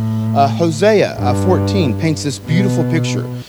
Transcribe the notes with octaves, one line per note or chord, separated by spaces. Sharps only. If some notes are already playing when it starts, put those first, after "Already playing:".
Already playing: A2
G2
B2